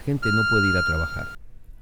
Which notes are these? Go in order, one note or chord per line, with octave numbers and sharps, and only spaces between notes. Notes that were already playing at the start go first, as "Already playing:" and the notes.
F6